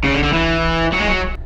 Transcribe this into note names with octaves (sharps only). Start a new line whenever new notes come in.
C#3
D3
D3
E3
F#3
G#3
F#3